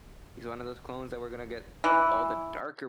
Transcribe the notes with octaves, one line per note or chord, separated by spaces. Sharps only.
E3